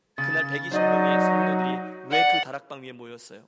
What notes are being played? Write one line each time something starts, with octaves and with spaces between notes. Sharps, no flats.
C#3 A6
F#3 D#4 C5 D5 D#5
D5 F#5